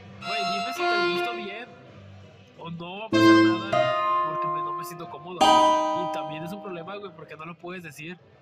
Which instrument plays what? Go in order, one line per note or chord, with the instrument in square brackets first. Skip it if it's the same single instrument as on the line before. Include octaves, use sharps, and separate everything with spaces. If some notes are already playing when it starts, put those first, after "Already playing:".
[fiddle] F5 E6
F4
[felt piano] A2 [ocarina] E4 [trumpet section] C5
[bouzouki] F4 D#5
[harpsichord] D#4 [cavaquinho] G5 B5